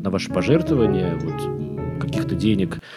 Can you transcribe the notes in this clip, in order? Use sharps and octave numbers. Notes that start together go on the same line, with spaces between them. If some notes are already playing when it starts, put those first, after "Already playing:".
Already playing: C2 E3 A3
C3
D#2 C#4
G#3 D#4
D#2 E4
G#4
C#3 F#4
A2 A4
D#4
G#4
F#4
G#3
E1 A4
C#3
G#3 E4
E2
A1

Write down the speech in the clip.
на ваши пожертвования. Вот каких-то денег